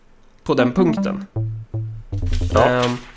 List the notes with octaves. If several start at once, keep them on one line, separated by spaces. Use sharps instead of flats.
C4
B3
A3
G3
A2
A2
G2
F2
E2
F2
F2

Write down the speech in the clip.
På den punkten. Ja. Ehm,